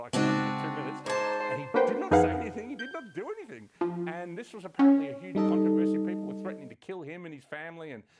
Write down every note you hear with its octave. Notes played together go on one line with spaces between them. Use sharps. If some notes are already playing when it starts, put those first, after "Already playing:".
C#3 G#3 C4 D4 D#4 F#4
G#2 C5 A5 A#5 D6 G#6
A#3 D4 F#4 B4 C5 G5
F2 D#4 G#4 B4 F5 F#5
G6
F3
C#4
G3 D#4 A4 D#5